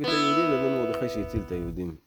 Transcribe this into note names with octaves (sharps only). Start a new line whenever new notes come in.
B3 E4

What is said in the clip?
את היהודים לבין מרדכי שהציל את היהודים.